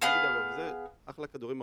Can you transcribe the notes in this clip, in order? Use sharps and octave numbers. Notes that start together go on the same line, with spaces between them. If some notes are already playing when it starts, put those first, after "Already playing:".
B3 G#4 F5 D#6